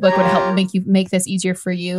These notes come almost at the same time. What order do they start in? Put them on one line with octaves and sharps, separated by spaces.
C#5 A#5 G4 F4 A#4